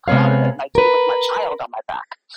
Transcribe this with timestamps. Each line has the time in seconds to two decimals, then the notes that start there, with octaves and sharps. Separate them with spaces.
0.08 C3 G#3 B3 C#5 F5
0.75 A#4 B4